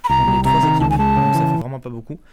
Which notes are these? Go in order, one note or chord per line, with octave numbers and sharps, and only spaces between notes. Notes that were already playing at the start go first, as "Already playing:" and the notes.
B5
C2 A#5
G3
C3 A#5
D#3
C#2 A5
G#5
G#3 A5
C#3
E3